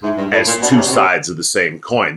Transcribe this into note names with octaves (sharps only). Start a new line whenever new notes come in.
G#2 E4
G2
A2
A#2
B2 D4
C#3
C3 C#4
B2
C3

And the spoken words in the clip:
as two sides of the same coin.